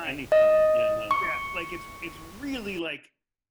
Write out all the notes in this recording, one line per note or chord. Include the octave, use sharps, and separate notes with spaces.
D#5
C#6